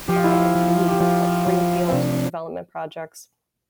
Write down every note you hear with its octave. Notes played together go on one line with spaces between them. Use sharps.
F3 G4
F4
E4
F4
F3
G4
F3 F4
F3
C4
C3 D4